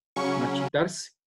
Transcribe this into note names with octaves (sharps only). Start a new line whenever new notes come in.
C#3 F#3 C#4 C#6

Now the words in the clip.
marchitarse,